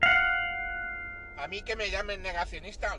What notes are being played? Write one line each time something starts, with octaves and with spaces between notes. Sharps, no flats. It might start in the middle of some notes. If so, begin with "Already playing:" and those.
F5 F#5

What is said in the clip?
A mí que me llamen negacionista,